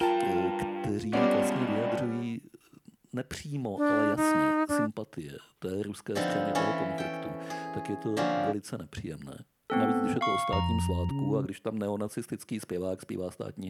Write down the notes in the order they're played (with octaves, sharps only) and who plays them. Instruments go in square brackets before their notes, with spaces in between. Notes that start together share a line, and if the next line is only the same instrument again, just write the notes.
[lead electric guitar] G2 G5 [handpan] F4 [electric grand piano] A#4 A5
[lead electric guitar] B2 G#3 [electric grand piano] G3 B3 C#4 [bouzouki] D4 D5 [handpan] F#5
[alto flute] D4
D#4
D4
[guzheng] D3 F3 B3 C4 D#4 A4
E3 C#4 E4 A4
A4 G5
G#4
D3 F3 A#3 C4 C#4
[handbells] B3 C4 A4
F5 C#6
[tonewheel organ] F2 [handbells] A#5
[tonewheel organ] C#3